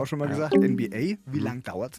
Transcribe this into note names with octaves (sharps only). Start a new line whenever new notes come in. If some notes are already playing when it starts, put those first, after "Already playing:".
G3 C#4 G4